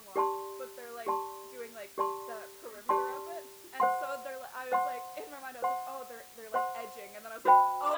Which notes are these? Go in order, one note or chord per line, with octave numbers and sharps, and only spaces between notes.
G4 D5 A5 C6
G4 D5 A5 C6
G4 D5 A5 C6
G4 D5 A5 C6
C5 F#5 C6
C5 F#5 C6
C5 F#5 C6
C5 F#5 C6
F#4 C5 G5 B5